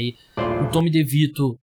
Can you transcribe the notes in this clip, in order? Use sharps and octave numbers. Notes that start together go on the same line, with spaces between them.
D#1 A#1 A2 F4 C5 D5